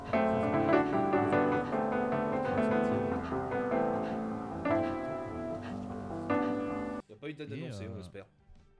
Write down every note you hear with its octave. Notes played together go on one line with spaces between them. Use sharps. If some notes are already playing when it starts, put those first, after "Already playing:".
Already playing: F#1
F#2 A3 C4
F#1
D4
D3 C4 E4
E4
A1 D4 F#4
G2 E4 G4
A1 D4 F#4
D3 B3 D4
E1 B3
E2 A3 C4
E1 B3
D3 A3
E1 C4
B3
D2
A3
E3 B3
C3
C2
C3
C2 B3
E3 A3 C4
A1
A2
A1
E3
D4
B1 C4 E4
B2
B2
B1
G1
G2
G1
E3
A1 B3 D4
A2
A1